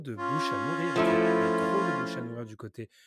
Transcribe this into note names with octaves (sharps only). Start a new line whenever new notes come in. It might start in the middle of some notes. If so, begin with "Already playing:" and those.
C#4 F4
F3 A3 E4